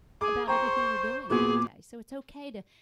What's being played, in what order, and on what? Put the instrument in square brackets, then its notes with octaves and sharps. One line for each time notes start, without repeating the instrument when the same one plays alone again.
[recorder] G#4 [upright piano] D6
[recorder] C5 [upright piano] G5 A#5 [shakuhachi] C#6
[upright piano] A#2 B3 F#4 [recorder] G#4 [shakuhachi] D6